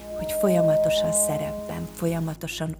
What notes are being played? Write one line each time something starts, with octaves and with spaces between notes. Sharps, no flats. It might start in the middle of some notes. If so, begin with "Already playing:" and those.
Already playing: G#3
D#4
G#3
G4
G#3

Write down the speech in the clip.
hogy folyamatosan szerepben, folyamatosan